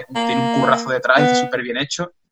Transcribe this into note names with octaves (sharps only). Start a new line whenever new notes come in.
A#3
B3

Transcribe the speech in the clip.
tiene un currazo detrás, está súper bien hecho,